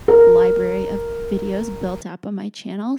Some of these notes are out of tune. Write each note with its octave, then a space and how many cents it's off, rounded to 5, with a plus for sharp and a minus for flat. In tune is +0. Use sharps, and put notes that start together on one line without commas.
A#4 -5